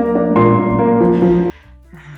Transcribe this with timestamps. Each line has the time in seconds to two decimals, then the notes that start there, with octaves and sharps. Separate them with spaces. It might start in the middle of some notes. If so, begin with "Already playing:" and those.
Already playing: A#3 D4 A#5
0.15 D4
0.36 A#2 C6
0.57 A#2
0.79 A#3
1.00 F3
1.22 F3